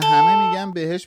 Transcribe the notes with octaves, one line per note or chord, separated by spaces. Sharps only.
A4